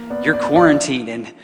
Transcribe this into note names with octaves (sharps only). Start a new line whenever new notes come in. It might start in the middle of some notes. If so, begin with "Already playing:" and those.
Already playing: A#3
B3 D5
D5
B3
D5